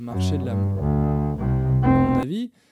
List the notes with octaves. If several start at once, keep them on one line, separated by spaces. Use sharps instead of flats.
F#2
G2
D2
C2 C3
F1 C4